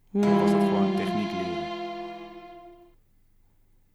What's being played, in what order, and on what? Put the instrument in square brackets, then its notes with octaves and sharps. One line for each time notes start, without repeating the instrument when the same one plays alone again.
[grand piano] E3 G#3 [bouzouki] E4 [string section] F4